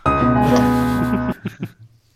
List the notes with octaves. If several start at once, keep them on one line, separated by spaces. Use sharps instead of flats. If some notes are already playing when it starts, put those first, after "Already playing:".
C#2 D#6
B2
G#3
B3